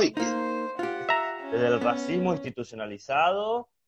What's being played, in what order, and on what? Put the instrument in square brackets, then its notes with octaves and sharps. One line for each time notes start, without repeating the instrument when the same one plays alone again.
[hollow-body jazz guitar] A#3 D#4 [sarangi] C5
[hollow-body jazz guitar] F4 G4 [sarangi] F#5
[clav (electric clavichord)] E5 A#5
[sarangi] C#4
[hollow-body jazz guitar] B3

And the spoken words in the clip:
Desde el racismo institucionalizado